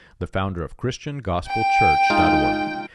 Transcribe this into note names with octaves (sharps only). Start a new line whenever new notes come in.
G5
G#3 D#4 F4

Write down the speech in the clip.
the founder of ChristianGospelChurch.org.